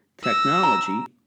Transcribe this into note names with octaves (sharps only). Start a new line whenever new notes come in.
E6 A#6
A#5